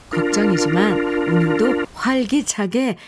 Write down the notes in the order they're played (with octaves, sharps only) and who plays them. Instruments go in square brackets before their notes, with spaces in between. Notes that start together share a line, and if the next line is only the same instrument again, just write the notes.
[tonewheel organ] D4 F4 A#4